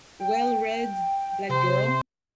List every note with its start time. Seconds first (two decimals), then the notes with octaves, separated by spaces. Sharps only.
0.20 G5
1.49 C3 C5